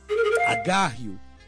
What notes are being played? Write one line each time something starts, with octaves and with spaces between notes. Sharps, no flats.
G#4
A#4
G#4
A#4
F5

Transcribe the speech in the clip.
Agarre-o,